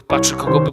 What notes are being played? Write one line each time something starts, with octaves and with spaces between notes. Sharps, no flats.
C2 C#5
C3 D#3 C5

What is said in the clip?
patrzy, kogo by